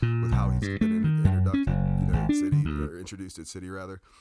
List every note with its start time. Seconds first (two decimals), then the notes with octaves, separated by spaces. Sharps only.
0.02 A#2
0.32 B1
0.62 G2
0.81 A3
1.04 D#3
1.24 F#2
1.54 C#4
1.67 F#1
2.13 G#1
2.29 D4
2.52 D3
2.65 D2